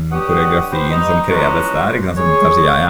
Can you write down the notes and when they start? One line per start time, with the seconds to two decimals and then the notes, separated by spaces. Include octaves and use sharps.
0.11 G2 G4 C#5 F#5 D#6
0.72 G4 B4 C5
0.90 D#4
1.30 E3 F3 G#3 C#4 B4 A#5
2.17 G#4 C#5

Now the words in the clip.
koreografien som kreves der, som kanskje jeg